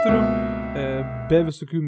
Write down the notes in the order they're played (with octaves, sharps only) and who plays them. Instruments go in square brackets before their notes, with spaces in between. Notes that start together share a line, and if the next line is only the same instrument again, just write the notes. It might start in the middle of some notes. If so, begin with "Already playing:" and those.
Already playing: [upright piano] E5
[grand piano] C#2 B2 A#3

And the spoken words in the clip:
turiu, e, be visokių